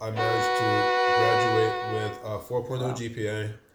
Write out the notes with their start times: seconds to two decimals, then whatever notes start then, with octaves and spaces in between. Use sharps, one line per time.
0.17 F#4 B4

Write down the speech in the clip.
I managed to graduate with a 4.0 GPA